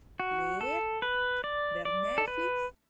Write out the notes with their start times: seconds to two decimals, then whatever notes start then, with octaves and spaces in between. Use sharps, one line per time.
0.20 F#4
0.61 A4
1.02 B4
1.44 D5
1.85 D5
2.18 A4
2.28 B4